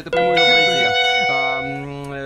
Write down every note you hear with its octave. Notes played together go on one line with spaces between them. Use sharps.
B4 F5
F#5